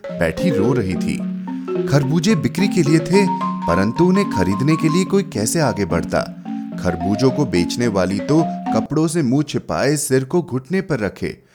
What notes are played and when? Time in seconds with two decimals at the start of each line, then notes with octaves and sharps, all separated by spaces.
0.04 C#5
0.09 F3 D#5
0.23 C#5
0.37 A3 C#4 C5
0.51 A#4
0.59 F4
0.64 D#3 F#4
0.92 F#3 A3
1.20 F#3
1.47 C4
1.68 F#4
1.75 F3 F4
2.03 C4
2.30 D#3
2.58 A3 C4
2.86 D#3 F4
2.99 C#5
3.13 F#3 C4 A#5
3.27 A#5
3.41 F#3 C6
3.62 A#5
3.69 C4 C6
3.96 D#3 A#5
4.15 C6
4.24 A#3 C#4
4.33 A#5
4.51 F#3 C6
4.71 C#6
4.79 A#3 C#4
4.89 C6
5.07 D#3
5.35 A#3 C#4
5.62 D#3 A#5
5.90 F#3 A#3 C#4
6.17 F3
6.45 A3 C#4
6.72 F3
6.87 F#5
7.00 C4 F5
7.15 D#5
7.22 C#5
7.28 F#3 D#5
7.56 A#3 C#4
7.83 F3
8.11 C4
8.19 C#5
8.29 D#5
8.39 F#3 F5
8.66 A3 C4 F#5